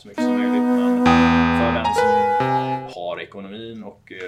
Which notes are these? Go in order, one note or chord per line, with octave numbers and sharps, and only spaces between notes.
B3 D#4
E2 G5 D#6
G#5 A#5
A#4 B4 G#5
C3